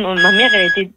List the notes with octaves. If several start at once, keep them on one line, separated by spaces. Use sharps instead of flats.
G#6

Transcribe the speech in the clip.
Dans- ma mère, elle était